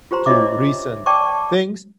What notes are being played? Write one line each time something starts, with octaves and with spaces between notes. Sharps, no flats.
F4 G4 C5 A#5 C6
D4 F4 C#5 D#5 E5 D6
D5 G5 A5 C#6 D6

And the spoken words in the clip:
to recent things.